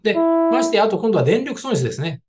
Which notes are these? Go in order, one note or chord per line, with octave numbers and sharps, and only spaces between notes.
E4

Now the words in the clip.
で、まして、あと今度は電力損失ですね。